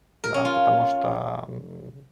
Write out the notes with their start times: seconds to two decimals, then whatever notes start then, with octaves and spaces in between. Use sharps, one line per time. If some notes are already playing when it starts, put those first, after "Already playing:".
0.24 A#4
0.34 C#4
0.45 F4